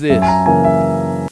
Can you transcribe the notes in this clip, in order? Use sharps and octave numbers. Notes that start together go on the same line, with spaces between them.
F#2 E5
G#5
A#5
C#3 E3 A#3 G#5
E5